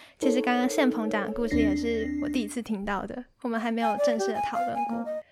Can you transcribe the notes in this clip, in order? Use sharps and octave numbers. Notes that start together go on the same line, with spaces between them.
D#4 A4 A#4 C5 C#5
D#2 C4 D4 A#6 C7
G#5
D5
G4
G#5
F5
G#5
A#3
D#5